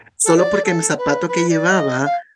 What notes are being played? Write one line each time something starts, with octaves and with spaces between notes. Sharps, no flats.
A4
D5
A4
B4
B4
D5
D#5
F5